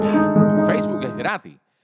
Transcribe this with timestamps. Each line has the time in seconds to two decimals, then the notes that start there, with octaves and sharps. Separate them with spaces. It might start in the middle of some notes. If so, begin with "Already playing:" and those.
Already playing: G#3 A3
0.14 D#4
0.36 G#3
0.57 D#4